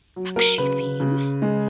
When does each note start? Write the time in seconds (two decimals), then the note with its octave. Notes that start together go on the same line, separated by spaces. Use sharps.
0.16 F#3
0.36 A#4
0.58 C#3 B4
1.00 C#3
1.42 G#3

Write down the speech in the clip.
מקשיבים,